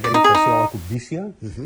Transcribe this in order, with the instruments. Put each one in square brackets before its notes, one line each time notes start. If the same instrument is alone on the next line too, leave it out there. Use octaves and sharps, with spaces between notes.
[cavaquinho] D5
D#4
G#4
D#4